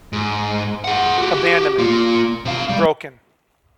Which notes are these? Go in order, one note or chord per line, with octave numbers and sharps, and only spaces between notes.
G#2
G#4 F#5
F#4 G4
A#3 F4
C3 F5
G3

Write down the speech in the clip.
Abandonment broken,